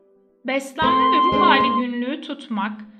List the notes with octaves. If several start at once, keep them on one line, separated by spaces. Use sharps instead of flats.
A3 C4 C6
G#3 C4 D4
A#3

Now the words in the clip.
Beslenme ve ruh hali günlüğü tutmak,